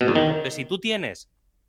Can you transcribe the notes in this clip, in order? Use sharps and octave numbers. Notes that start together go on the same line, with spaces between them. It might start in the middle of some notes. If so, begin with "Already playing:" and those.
B2
E2
D#3